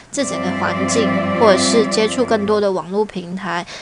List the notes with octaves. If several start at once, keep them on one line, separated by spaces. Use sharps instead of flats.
G2 F3 C4 F4 D5 E5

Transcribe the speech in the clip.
这整个环境，或者是接触更多的网络平台，